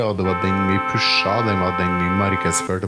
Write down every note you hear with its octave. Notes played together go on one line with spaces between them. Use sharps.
C4 A4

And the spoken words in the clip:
og det var den vi pusha, den var den vi markedsførte